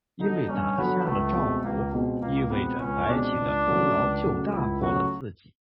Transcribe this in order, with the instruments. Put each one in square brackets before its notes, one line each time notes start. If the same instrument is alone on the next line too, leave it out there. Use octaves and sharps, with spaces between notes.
[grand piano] D3 F#3 [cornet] D#4
[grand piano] G2 [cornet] C#4
[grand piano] D3 F#3 [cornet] B3
[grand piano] C#2 [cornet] A3
[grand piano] B2 G#3 C4
[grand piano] C#2 [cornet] A#3
[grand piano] B2 G#3 C4
[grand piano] C#2 [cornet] A#3
[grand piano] B2 G#3 C4 [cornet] B3
[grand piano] C#2 [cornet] C#4
[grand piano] B2 G#3 C4 [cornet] D4
[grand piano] C#2
C#3 F#3 A3
C#2
C#3 F#3 A3
[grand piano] C#2 [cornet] E4
[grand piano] C#3 F#3 A3 [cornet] F#4